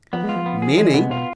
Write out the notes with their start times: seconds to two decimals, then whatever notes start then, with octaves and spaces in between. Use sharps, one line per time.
0.13 F3 B3
0.24 G#3
0.29 F4
0.36 F3
0.46 B3
0.62 G#4
0.77 E3 G#3
0.94 C3 B3
1.10 B2 F4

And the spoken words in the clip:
Many